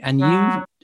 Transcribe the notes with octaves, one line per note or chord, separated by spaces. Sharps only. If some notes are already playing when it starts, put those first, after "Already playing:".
F#3